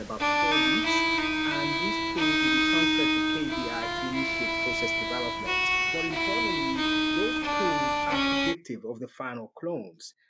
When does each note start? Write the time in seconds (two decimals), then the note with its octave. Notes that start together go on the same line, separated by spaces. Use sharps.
0.20 D4
0.52 D#4
0.85 E4
1.18 D#4
1.51 E4
2.17 D#4
3.49 E4
3.82 F4
4.15 E4
5.46 F#4
6.12 E4
6.77 D#4
7.44 D4
8.10 C#4